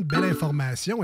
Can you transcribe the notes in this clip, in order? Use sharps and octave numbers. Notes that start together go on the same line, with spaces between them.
F6
B3 D4 F#4 A4 E6 F#6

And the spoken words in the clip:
de belles informations.